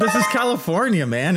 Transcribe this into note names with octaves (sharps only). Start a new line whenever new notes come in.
D#5
A5
D#5
C6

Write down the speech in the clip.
This is California, man.